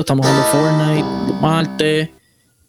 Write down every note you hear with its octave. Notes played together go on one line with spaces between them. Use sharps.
A3 A#3 E4 G4 D#5 A5
C2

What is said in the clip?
Estamos jugando Fortnite los martes,